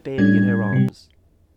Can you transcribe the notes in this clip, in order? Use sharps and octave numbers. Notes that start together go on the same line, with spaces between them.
A2 G3 C#4 D4 G#6
C3 G3